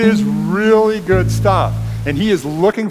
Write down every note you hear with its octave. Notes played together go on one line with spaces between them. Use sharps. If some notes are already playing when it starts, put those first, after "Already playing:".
G#3
A1